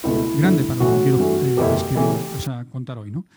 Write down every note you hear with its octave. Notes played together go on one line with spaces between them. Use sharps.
C#2 B2 A3 E4
G2 D3 A3
B1 A2 E3 A3 F#4
G2 E3 A3
F#1 E2 B2 A3 E4 G4
C#3 E3 A3 E4